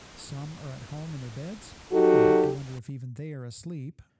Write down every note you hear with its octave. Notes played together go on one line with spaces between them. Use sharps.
F#3 D#4 F#4 G4 A4